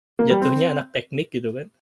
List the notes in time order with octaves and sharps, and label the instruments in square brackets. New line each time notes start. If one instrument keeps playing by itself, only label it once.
[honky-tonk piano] A#3
G3
C4